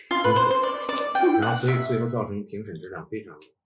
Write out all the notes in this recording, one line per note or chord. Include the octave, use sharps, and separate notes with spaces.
F4
B4
C5
C5
D5
D5
G5
F#5
E5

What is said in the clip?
充数，然后所以最后造成评审质量非常。